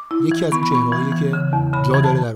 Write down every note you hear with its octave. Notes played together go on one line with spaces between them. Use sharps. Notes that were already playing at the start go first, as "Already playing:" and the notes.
Already playing: D6
E4
E3
B3 C#6
B5
B3 C#6
E3
E3
C#3
E2
C#3 B5
E3
A5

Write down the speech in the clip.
یکی از اون چهرهاییه که جا داره در